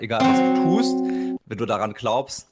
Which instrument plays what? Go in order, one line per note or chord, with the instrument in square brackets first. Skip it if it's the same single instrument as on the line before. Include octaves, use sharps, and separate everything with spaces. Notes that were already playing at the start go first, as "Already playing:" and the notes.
[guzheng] F#3 C4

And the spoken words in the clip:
Egal was du tust, wenn du daran glaubst.